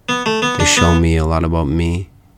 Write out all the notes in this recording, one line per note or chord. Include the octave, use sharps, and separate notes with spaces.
B3
A3
B3
D4
B3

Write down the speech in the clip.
They show me a lot about me